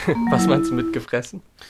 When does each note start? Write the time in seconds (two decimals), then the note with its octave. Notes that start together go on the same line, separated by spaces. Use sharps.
0.15 A#3
0.27 F#3
0.39 E4